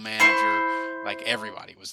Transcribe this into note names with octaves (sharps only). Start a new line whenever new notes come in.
E4 C5 C6 C#6